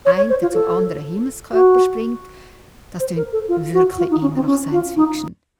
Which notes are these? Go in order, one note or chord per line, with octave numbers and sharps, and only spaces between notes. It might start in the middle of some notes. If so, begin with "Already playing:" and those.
C#5
C#5
C5
F4
A4
F#4
C5
A#4
A4
F4
F#4
F4
D#4
C#4
C4
C#4
F4
D#4